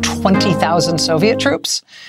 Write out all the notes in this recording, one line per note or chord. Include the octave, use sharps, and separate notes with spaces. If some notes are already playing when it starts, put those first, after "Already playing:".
Already playing: F2 D#3 A#3
G#2 D#3 G#3 C4 C5